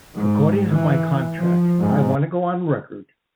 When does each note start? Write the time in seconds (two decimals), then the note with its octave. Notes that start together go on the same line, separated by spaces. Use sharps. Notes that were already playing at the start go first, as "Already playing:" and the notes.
0.14 G#2
0.70 E3
1.40 F3
1.80 G#2